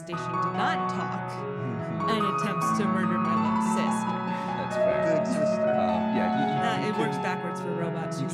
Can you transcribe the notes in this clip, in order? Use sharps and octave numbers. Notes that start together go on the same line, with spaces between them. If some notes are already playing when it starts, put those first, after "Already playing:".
Already playing: E3
B2 D#6
F#3 C#6
F#3 F#5
B2 C#6
B2
F#3
C#3
E3
E3
C#3 C#6
C#3 D#6
E3 D#6
A2 C#6
F#3
F#3 D#6
A2 C#6
A5
A2 B5
B5
F#3 A5
B2 G#5
F#3 B5
F#3 A5
B2 G#5
B2 D#5
E5
F#3
D#5
A2 E5
F#3 D#5
F#3 D#5
F#5
A2 E5
A5
A2 G#5
F#3 F#5
G#5
C#3 F#5
G#5
F#3 F#5
F#3
A5
C#3 G#5
C#3
F#3
C#3
E3
E3